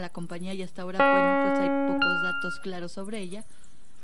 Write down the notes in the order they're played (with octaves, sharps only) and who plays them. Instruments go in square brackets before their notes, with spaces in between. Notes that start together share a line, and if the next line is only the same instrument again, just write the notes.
[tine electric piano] C#4
F6